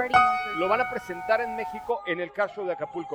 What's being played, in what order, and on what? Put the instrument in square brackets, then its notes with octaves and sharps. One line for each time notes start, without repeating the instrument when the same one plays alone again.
[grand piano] F#5 D#6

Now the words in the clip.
Party Monster Lo van a presentar en México en el Car Show de Acapulco.